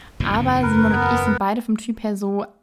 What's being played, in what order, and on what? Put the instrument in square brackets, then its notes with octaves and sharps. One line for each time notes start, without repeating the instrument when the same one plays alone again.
[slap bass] F#1 E2 A2
[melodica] A#4 B4
[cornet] B3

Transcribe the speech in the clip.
Aber Simon und ich sind beide vom Typ her so.